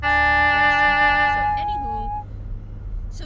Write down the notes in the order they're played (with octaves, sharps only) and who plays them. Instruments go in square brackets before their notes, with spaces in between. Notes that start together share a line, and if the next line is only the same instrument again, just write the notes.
[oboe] D4 [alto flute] G#5